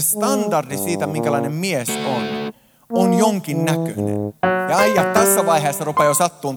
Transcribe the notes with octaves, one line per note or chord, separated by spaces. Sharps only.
G#3
G2
A#2
A3 F#4
A#3
E3
G#2
F#3
C5
F#3
G3
C6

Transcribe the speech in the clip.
standardi siitä, minkälainen mies on, on jonkin näköinen. Ja äijä tässä vaiheessa rupeaa jo sattuun